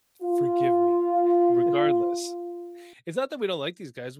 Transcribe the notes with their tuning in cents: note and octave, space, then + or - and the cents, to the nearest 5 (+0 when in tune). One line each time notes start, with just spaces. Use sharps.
F4 -5